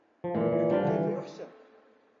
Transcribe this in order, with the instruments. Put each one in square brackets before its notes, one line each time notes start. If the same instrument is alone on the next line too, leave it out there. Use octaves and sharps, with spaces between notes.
[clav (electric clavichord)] F3
[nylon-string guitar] A#2 [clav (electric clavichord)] E3
[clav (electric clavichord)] E3
[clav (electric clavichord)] F3 [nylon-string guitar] G3 D4 F4
[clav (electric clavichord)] D3
E3